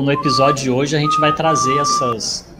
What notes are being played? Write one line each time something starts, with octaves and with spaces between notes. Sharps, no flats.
C6
D6
D#6
D6